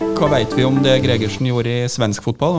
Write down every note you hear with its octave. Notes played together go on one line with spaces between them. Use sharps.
G3 E4 A4
G4
G1 E4 A4
G3 D4 G4
G3 D4 G4
G2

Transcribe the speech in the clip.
Hva vet vi om det Gregersen gjorde i svensk fotball?